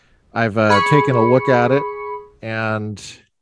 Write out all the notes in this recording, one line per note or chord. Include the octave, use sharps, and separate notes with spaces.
G#4 B5 C#6 C#7